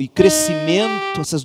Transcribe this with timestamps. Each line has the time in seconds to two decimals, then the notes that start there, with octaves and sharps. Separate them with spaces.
0.18 D#4
0.80 G4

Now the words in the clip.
e crescimento, essas